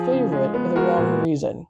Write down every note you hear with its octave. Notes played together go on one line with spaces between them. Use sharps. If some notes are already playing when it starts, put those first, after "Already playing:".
Already playing: F3 G#4
C#3
G#3
B3
G#3 F#4 A#4
A#2